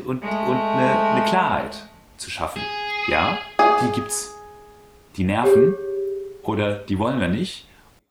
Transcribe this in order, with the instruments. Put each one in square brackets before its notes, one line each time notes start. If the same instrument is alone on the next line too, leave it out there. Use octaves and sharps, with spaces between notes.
[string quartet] G#3 A3
[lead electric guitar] G#4
[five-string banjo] G#4
[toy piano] G4 G#4 C#5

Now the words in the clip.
und, und eine, eine Klarheit zu schaffen. Ja, die gibt's. Die nerven oder die wollen wir nicht